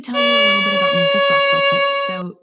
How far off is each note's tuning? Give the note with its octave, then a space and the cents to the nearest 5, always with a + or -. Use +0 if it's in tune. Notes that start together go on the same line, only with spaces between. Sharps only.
C#5 +45
C#5 +15